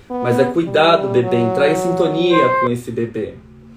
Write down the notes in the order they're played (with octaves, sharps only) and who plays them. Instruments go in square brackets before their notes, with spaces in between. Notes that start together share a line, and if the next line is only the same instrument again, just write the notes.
[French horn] B3
G3
F#3
[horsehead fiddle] C5